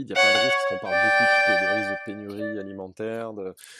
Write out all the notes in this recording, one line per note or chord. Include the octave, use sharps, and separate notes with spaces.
C#5 F#5
D5 G5
D5